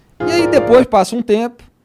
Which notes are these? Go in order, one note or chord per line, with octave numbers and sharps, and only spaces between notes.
A#1 G#2 F3 G#3 F4 G#4
A#4 D5
D5 F5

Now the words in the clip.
E aí depois passa um tempo